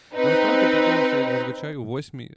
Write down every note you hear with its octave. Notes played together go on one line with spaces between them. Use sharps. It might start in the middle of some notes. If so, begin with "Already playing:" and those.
C4 D#4 B4